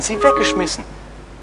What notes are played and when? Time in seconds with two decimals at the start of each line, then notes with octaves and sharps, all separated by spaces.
0.14 G#4
0.21 D#6
0.25 C#5 C#6
0.37 D#4